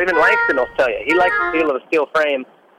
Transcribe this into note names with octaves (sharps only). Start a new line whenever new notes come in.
B4
A#4
A#4
A#4
G#4
F4
F4